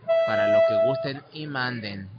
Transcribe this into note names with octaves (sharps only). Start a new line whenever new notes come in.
E5